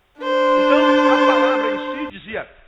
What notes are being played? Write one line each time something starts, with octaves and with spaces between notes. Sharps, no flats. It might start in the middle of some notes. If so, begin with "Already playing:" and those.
D4 C5